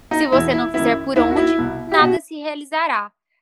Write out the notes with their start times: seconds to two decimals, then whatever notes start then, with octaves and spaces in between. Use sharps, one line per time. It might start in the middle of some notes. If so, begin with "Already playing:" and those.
0.11 D#4
0.32 E2 B2 E4
0.53 E4
0.74 F#2 D#3 E4
1.16 D#2 D#3 E4
1.31 F#4
1.36 E4
1.58 C2 B2
1.92 G4
1.99 B2 F#4